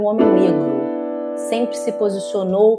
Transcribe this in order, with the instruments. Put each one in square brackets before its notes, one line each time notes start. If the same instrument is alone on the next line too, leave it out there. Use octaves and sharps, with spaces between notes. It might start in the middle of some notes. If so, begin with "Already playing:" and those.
[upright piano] B3 D4 E4 F4 A4 B4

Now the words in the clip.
um homem negro, sempre se posicionou